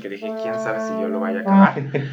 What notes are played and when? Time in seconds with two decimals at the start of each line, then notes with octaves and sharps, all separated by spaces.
0.22 A3
1.45 G3